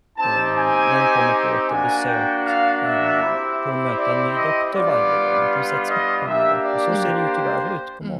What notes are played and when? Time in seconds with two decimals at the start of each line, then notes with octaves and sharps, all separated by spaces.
0.17 C4 D#4 G4 A5
0.56 G#5
1.69 A#3 D4 F#4 G#5
2.08 G5
2.46 F5
2.83 E5
3.22 C4 E4 G4
3.98 D5
4.36 D#5
4.74 G3 B3 D4 F4 D5
5.88 D#5
6.26 A#3 D4 G4 E5
6.64 D5
7.03 C5